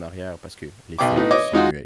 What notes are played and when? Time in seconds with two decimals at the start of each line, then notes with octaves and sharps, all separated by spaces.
0.99 B1 B2 G5 D6
1.16 A2 B3 D#4
1.31 C#5 D#5 D6 D#6
1.53 G#3 D#4 F4 F#4